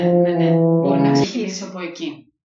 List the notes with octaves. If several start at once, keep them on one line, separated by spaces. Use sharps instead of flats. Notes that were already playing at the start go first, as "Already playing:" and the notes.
Already playing: F3
E3
C#3